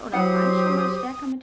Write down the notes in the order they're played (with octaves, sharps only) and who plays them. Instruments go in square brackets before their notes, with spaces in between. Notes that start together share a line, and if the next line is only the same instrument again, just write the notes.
[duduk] F#3 [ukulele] E4 F5 F#5 [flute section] G4 C5 [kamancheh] D#6